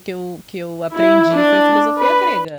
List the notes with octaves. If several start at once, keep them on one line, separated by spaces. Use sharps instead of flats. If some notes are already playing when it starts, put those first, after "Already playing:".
E4
D4
B4